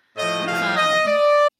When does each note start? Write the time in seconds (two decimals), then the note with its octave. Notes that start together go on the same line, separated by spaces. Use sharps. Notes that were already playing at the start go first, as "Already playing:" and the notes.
0.17 A2 F3 D#5
0.47 F5
0.76 D#5
1.07 D5